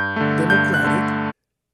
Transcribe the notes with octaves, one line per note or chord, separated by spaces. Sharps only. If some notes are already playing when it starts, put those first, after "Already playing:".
Already playing: G2 G6
D3 A3
G2 G6
F#6
D3 A3